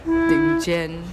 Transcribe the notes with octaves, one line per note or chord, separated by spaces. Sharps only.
E4